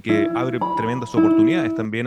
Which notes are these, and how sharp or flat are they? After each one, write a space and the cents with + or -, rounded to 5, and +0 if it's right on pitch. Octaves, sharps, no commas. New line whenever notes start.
E4 +25
B5 -20
E4 -20